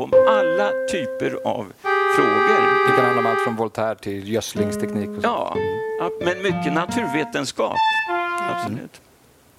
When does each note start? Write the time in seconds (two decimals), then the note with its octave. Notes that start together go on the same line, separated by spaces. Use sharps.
0.13 C5
1.85 G4 G#4 G5
4.57 G#3
5.55 A4
6.21 D5
6.49 F3
6.89 A#3
7.74 A5
8.09 F4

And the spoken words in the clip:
om alla typer av frågor. Det kan handla om allt från Voltaire till gödslingsteknik. Och ja, mm. men mycket naturvetenskap. Mm. Absolut.